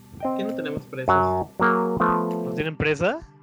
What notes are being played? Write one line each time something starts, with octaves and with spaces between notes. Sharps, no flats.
C4 D#5 G5
F#2 F#3
F#3 A#3 G#4
F3 A3 B3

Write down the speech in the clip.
Aquí no tenemos presas. ¿No tienen presa?